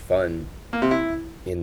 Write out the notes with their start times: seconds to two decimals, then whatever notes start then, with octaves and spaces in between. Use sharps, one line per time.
0.73 A#3
0.82 C3
0.91 E4